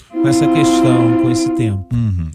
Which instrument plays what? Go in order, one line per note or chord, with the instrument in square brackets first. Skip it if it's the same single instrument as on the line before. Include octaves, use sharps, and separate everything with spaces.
[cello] C4 F4 [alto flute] E4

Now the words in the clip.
com essa questão, com esse tempo. Uhum.